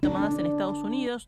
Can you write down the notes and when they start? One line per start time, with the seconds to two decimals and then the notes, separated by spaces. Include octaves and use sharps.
0.03 D4